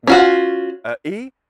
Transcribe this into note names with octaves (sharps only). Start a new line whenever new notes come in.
C#4 F4 F#4